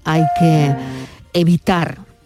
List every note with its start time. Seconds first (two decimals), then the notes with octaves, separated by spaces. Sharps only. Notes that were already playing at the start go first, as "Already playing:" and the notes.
0.14 F5
0.51 C3 A#3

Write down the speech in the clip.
Hay que evitar